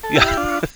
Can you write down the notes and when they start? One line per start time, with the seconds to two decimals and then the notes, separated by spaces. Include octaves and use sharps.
0.03 A4
0.15 E4 G4
0.37 D4 F4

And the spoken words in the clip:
Ja,